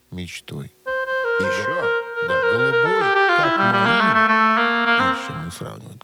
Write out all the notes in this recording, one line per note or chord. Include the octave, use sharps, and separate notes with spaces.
C5
C5
A#4
C5
C5
A#4
A#4
C5
A#4
A#4
A#4
A4
G4
G4
F4
E4
G3
G3
A#3
A3
A3
A3
A#3
A#3
C4